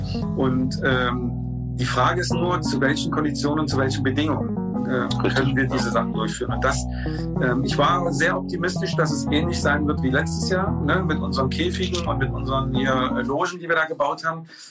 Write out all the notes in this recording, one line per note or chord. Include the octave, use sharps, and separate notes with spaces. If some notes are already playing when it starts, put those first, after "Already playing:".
Already playing: G#1 F#2 C#3
A#3
E3 G#3
B1 B2
C#2 B2 F#3 A#3
D#3
A#3 C#4
A#3 C#4
G#1 G#2
A#3
G#3
F#3 A#3
G#3 B3
C#4
B1 B2 G#3 B3
G#3 B3
B3
F#3 A#3
E3 G#3
B1 B2
D#3
E3
D#3 F#3
F#3
E3
G#3
D#3 F#3
F#1 F#2 C#3
E3
D#3
A#3 C#4
F#1 E2 C#3 G#3 B3
F#3 A#3
E3
D#3
E3
A#3
G#3
F#3
E1 E2 B2 E3
D#3 F#3
F#3 A#3
A#1 A#2
G#3 B3
B3
A#3 C#4
A#3 C#4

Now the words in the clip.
Und ähm, die Frage ist nur, zu welchen Konditionen und zu welchen Bedingungen äh, können wir diese Sachen durchführen. Und das ich war sehr optimistisch, dass es ähnlich sein wird wie letztes Jahr, ne, mit unseren Käfigen und mit unseren hier äh, Logen, die wir da gebaut haben.